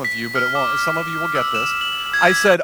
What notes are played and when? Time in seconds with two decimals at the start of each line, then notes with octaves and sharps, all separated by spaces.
0.05 B6
0.35 F6
0.55 D6
1.35 E6
1.55 E7
1.81 F#7
2.13 G#6
2.28 B6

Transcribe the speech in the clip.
of you, but it won't. Some of you will get this. I said,